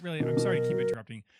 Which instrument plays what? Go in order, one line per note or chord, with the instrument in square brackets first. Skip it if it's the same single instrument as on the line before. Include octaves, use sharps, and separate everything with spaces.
[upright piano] B2 [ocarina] A#4
[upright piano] B2
F#3
F#3